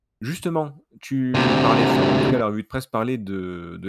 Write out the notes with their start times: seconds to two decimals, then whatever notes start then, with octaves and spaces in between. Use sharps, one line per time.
1.35 D2 C3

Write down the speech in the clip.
Justement, tu parlais, enfin, ou en tout cas, la revue de presse parlait de, de